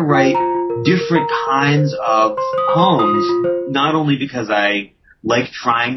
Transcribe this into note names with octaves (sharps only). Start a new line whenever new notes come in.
F4 G5
C5
A#5
F4
F4
A#4
A#4
A#4
A#4 A#5
A#4
A#4
A#4
C5
C5
C5
C5
C5 C6
C5 D#6
C5
C6
C5
F4 D#6
F4
F4
C5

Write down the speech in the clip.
write different kinds of poems, not only because I like trying